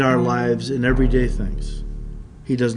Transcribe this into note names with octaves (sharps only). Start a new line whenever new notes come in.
F3
D1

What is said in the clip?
our lives in everyday things. He does